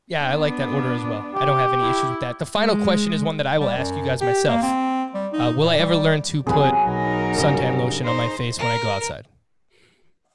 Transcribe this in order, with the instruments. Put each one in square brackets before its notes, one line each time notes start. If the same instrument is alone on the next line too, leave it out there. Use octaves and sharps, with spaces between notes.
[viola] B3 D4
[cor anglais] G4
[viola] E4
G#3
[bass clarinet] G3
F#2
G4
A#3
C4
G3
D#4
A#2
G3
[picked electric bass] E2 C3 [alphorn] F#3 [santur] G#4 B4 G#5
[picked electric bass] B1 [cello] D#4 A#4
[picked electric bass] G2 C#3 G3 [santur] D#5
[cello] D#4 C5
[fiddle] A#4